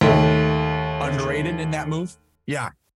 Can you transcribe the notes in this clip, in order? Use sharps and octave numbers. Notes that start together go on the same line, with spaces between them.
D#2 A3